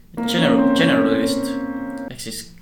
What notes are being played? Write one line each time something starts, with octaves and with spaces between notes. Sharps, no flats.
A#3
C#4
C4
C#4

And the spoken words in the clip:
general, generalist ehk siis